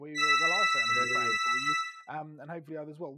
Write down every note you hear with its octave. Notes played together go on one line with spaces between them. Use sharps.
E6 B6